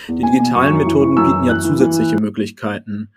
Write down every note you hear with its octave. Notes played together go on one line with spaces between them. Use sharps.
E2
B2 G#5
B2
F#2 C#6
F#2
E3
E3
F#2 E6
F#2
E3 F#6
E3
E3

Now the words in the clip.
Die digitalen Methoden bieten ja zusätzliche Möglichkeiten.